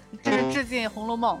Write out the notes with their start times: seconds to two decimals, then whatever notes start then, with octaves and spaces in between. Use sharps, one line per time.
0.25 A#2
0.31 G#3
0.37 C3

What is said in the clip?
这是致敬《红楼梦》。